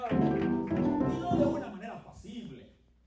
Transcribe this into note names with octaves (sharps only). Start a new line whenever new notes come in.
E1 D2 D3 G3 C4
E4
G4
E2 E3 G3
E1 E2 E3 E4
D4
C2 C3 G3 C4
E1 E2 C3 E3